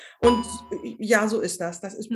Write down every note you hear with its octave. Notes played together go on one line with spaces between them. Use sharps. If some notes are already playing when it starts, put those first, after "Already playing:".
D#2 B5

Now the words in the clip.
Und äh, ja, so ist das, das ist mhm.